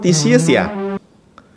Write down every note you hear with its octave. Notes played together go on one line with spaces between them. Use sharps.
D#3
D3
D#3
E3
F3
F#3
G#3
G3